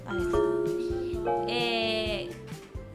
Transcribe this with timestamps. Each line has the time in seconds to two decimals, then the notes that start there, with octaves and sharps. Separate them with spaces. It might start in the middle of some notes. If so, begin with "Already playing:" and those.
0.11 F4
0.33 E4 F4 G#4 C#5 E5
1.25 A#4 C#5 F5 G#5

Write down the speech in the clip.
Ahí está. Eh,